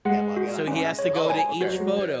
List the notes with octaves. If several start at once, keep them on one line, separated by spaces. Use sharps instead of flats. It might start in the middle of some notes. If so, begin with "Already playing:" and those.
G#3 F#5
F#4
C#4
C#5
G#5
F#4
F#3
G#3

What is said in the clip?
Can't log in. So he has to go Oh, to okay, each yeah.